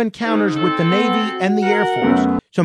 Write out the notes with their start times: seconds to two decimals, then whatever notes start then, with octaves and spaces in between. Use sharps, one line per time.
0.25 G#2 D#4
0.57 C4 A4
0.89 B3
1.26 F#4
1.63 A#4 F#5
2.02 F#2 A3 B3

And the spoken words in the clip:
encounters with the Navy and the Air Force. So,